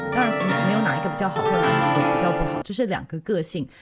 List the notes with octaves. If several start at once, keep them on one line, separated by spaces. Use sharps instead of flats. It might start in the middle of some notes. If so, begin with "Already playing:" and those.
Already playing: F2 D3 G3 A#3 A#4
D5
E5
C#5
C#3 G3 A#3 A#4
A4
G4
F4
C#3 F3 A3 E4
D4
D4
C#4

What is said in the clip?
当然，没没有哪一个比较好，或哪一个比较不好，就是两个个性